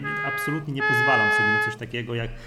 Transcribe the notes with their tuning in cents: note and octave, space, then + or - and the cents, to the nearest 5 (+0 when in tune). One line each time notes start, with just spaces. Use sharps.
G#4 -15
G#4 +45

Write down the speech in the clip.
Nie- Absolutnie nie pozwalam sobie na coś takiego, jak